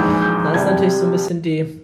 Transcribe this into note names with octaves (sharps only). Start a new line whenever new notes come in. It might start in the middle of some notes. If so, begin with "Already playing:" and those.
Already playing: A#1 G#2 E3 G6
G6
C2 C3 G3 G#6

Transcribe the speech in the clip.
Das ist natürlich so ein bisschen die,